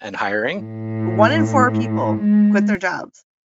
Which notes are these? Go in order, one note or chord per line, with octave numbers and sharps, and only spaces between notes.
A2
G#3